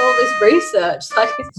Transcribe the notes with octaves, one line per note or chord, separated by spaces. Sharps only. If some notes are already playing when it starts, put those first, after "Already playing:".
Already playing: D#5
D5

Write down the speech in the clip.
all this research, like it's